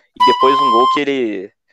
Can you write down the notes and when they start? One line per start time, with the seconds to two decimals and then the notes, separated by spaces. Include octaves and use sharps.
0.20 B5
0.40 C6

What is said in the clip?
e depois um gol que ele